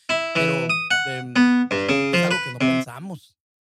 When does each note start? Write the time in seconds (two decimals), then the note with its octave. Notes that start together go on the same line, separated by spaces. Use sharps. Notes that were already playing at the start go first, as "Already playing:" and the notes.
0.09 E4
0.35 E3
0.70 D#6
0.91 F#5
1.36 B3
1.71 G2
1.89 C#3
2.13 F3
2.31 B4
2.61 C3